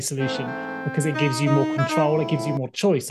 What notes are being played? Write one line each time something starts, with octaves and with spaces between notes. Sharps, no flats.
G#2 E3 A3 C4
B3
C4
D#4
D#4
E4
D#4
E4
A2 F3 G#3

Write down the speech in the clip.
solution because it gives you more control, it gives you more choice.